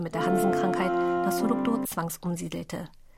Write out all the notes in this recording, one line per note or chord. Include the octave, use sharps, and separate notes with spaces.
D3 A3 C4 F4
F3 C4 F4
D3 G3 C4